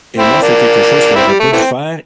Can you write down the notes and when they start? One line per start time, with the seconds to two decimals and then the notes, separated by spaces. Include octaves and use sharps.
0.19 C4 E4
0.42 A#3 D4
1.15 C4 E4
1.28 G3
1.40 A3
1.53 E3 A3 C4